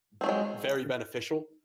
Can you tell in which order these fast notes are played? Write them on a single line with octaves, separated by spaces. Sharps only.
C4 A3 F#3 G#3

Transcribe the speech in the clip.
very beneficial.